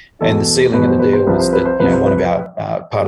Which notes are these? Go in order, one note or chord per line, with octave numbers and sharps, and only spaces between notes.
E2 B2 A4
E2 B2 B4
C5
B4
C5
C2 C3 F3 B4
C5
B4
C5
C2 C3 F3 B4
C5
B4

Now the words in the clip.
And the sealing of the deal was that you know one of our uh, part